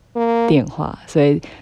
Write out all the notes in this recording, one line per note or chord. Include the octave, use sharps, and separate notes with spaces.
A#3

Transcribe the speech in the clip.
电话，所以。